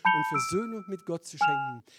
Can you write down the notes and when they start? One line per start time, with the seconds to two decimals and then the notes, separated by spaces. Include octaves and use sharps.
0.05 A5 B5 G6 C#7 F7 G7
0.34 E6 D7
1.41 G#5 F6 E7 F7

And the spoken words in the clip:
und Versöhnung mit Gott zu schenken,